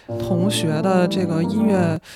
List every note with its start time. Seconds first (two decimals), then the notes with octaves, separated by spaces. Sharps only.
0.09 A#2
0.24 G4
0.38 D4
0.54 A3
0.69 A3
0.84 G3
0.99 E3
1.14 G2
1.29 G2
1.44 A#3
1.59 G3
1.74 A2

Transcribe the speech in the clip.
同学的这个音乐